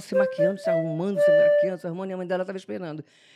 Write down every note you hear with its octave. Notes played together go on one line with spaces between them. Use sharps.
C5
D5
E5
D5